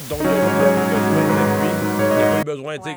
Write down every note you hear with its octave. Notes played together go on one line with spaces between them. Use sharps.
D#4
F#3 C#4
C#5
G#2
C#5
F#3 G#4
F#3
G#2
D#3
G#2 B4
G#2
F#3
G#2
G#2 C#5
D#5
G#2
D#5